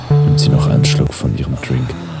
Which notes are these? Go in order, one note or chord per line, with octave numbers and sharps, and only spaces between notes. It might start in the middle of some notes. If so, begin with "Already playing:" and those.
D3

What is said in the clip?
nimmt sie noch einen Schluck von ihrem Drink